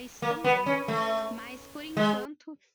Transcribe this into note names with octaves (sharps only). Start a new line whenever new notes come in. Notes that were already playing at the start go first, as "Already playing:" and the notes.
A#3
B3
C#4
A3
G#3